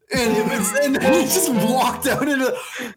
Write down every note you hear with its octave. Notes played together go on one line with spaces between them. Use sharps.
F3 A#3 B3
G#3
E2 A#3 C4 C5 G#5
D#3 E4
F3 A3 A4
E2